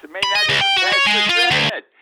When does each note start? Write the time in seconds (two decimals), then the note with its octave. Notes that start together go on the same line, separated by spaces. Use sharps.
0.23 B5
0.35 D#5
0.49 C#2
0.61 G5
0.76 F#4
0.93 C#5
1.06 G#3
1.29 F4
1.51 D2